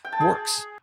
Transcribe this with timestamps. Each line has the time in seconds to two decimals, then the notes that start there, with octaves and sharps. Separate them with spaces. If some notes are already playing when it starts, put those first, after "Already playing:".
0.05 G5
0.12 A5
0.20 G#4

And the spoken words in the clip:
works